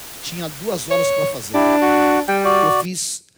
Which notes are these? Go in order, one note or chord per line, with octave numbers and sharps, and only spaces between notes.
C#5
D4 E4 G4
F#4
G3 G5
F#4 D5